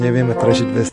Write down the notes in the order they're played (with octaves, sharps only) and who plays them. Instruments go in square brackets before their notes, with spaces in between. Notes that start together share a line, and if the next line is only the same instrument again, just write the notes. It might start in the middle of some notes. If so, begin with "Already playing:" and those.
Already playing: [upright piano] F3
A#3
[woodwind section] C3 F3
[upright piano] C4